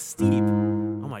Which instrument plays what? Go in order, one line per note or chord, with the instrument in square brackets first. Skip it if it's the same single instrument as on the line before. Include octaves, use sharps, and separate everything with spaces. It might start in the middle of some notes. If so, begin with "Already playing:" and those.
[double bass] G#2 [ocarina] E4